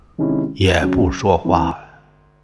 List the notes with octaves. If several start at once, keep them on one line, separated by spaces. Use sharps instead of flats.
C3 D#3 G#3 C#4 E4
C#3 F#3 C#4
E3 C4 E4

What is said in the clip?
也不说话了。